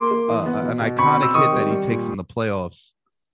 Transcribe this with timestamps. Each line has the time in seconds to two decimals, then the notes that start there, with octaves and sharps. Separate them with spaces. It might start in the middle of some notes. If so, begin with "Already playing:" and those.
Already playing: A#3 C6 D6
0.11 A#3
0.28 E3
0.46 B3
0.63 B2
0.81 B2
0.99 C4 B5 C#6
1.16 C4
1.23 E6
1.34 D#3 C#6 D#6
1.52 G3
1.70 G3
1.88 A#2